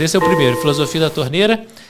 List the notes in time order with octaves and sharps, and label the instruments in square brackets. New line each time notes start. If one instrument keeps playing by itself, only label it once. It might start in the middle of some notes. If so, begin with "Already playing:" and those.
[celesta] E4 A#4 B4 A5 C6 A#6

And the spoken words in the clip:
Esse é o primeiro, filosofia da torneira,